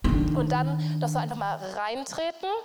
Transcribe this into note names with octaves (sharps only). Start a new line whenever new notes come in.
D3 D#3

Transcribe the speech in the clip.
Und dann darfst du einfach mal reintreten,